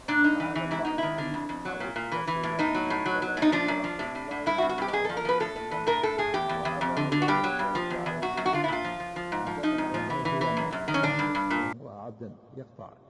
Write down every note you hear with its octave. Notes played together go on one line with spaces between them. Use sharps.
A#2 D4
G2 D#4
E3
E3
G#2 E4
G#2 D#4
D#3 E4
D3
F2
F2
F#3
A#2
A#2
E3
E3
A2
A2 D#4
F#3
A2
F#3
F#3
A2
D#4
F3 D4
F#2
F3
A2
A2
A2
G2 E4
F#4
G2
F#4
G2 G4
G4
F#2 G#4
F3 A4
A#4
F3 B4
A2 A4
A2
E3
A2 A#4
A2 A4
A2 G#4
E2 G4
E2
E2
F2
D3
D3
F#4
G2 G4
F#3
G2
F3
E2
E2
F#2 F#4
F#2
F#4
D3 F4
E4
A#2 F4
F3
F3
F3
G#2
F3
F3 D#4
G#2
F3
E3
E3
E3
F#2
F#2
D#3
C#4
D3 D4
G2
G2
A#2